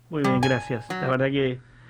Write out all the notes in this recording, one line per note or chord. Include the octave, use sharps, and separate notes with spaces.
G3
G#5
F#3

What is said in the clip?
Muy bien, gracias. La verdad que